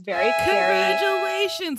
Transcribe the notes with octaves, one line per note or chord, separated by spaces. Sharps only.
E5 G#5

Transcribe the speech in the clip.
very scary. Congratulations.